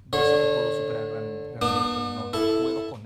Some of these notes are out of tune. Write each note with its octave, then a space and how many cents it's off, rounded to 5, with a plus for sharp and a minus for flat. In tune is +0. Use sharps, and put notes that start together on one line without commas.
D3 +0 C#5 -30
B3 -40 D4 +40 D#6 -25
E4 +0 A4 +0